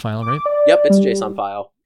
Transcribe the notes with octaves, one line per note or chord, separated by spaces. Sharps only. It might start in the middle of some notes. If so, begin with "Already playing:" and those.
D6
D5
G3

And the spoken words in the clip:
file, right? Yep, it's a JSON file.